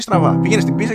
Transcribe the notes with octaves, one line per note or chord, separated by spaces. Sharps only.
C2 C3 E3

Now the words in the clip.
στραβά. Πηγαίνεις στην πίστα